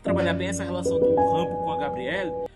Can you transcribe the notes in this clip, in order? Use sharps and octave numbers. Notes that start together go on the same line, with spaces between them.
F#2 F3 D5
B4
B4
G#5